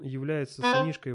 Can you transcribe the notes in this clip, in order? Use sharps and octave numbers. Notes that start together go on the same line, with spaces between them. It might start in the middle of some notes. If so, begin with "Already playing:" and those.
B3
C4